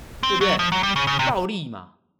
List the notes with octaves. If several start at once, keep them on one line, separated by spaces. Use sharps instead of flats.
C4
F#3
F3
F#3
G3
C#3
C#3
C3